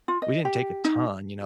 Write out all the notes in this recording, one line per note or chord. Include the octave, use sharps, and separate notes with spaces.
F4
D#5
G4
D#4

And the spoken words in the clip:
We didn't take a ton, you know.